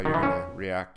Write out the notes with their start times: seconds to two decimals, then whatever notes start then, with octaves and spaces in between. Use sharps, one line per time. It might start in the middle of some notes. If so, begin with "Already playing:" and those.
0.05 D#3
0.14 E3
0.23 C#4